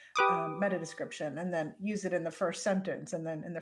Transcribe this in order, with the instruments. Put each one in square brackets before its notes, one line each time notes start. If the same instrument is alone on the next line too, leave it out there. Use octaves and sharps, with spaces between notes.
[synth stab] G4 B4 D6 D#6